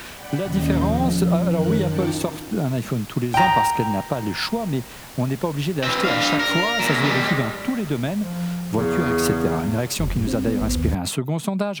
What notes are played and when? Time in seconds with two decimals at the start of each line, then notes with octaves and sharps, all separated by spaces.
0.13 D5 F#5 G5 B5
0.42 D#2 A#2 C#3 C#4 D#5 G6
0.83 F3
1.51 F#2 D#3 C#4 A#4 F#6
1.83 D#4 F4 G5 A5 D6 C#7
3.34 G5 A#5
5.84 E3 C4
6.05 D4 F5
6.40 A#4
6.79 E2 A#2
7.03 G3 G#3
8.22 F3
8.76 E2 C#3
9.99 F1
10.15 G2
10.27 C4
10.47 B3
10.60 A#1
10.75 D#2